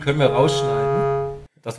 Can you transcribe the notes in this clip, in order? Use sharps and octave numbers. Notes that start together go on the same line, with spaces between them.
C#3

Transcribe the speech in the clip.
können wir rausschneiden. Das